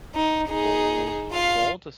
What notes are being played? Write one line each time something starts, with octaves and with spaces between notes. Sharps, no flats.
D#4
D#4 G#4
F4 F5